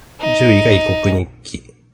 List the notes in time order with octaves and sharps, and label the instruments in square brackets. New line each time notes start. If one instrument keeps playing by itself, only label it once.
[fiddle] D#4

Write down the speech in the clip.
10位が異国日記、